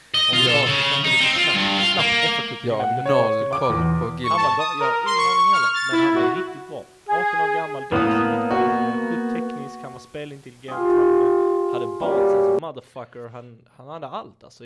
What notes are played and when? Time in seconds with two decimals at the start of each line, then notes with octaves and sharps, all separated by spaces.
0.14 D#5
0.33 F4
0.47 A4
0.67 C#3
1.04 D#4
1.20 C4
1.36 F4
1.54 G2
1.78 F4
1.99 A#3
2.80 F#5
3.06 C#5
3.53 D6
3.70 E2
4.24 C#6
4.37 A5
4.58 D#6
4.80 A#4
5.06 C6
5.17 C#6
5.52 F6
5.74 A6
5.92 E4
6.15 F#4
7.07 G#4
7.92 A2 A#3 B3 D#6
8.51 F#4
10.68 F4 G4 G#4
12.01 G3 A#3 C#4 F#4